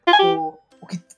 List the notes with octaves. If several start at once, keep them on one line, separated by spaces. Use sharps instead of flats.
F4
G#5
G4